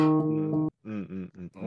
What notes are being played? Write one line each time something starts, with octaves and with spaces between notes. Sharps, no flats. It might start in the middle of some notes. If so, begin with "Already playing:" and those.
Already playing: D#3
D#3
D#3